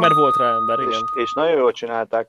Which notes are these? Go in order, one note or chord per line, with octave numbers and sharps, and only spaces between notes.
D#6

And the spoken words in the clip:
mert volt rá ember, És, igen. és nagyon jól csinálták.